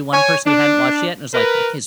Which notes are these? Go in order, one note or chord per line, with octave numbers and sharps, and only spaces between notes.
C#5 G#5
D4
A#4 B4